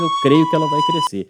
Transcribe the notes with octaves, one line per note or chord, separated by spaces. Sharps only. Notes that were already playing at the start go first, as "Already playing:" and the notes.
Already playing: C#6
B5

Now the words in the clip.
eu creio que ela vai crescer.